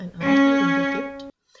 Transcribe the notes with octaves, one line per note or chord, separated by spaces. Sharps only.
C#4